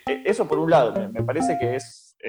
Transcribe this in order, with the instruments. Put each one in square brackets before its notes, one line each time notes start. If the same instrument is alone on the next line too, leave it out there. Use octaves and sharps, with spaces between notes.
[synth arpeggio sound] C4
A#4
G4
D#3
G3
A#2
[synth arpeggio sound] C4 [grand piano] F5
[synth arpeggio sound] A#2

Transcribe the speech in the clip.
e, eso por un lado, me, parece que es